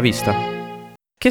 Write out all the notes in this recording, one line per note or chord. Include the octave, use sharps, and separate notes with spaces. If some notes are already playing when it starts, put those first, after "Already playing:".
Already playing: A#2 F3
G#4